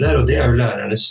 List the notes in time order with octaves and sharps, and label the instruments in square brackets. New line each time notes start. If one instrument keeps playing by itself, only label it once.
[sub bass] D2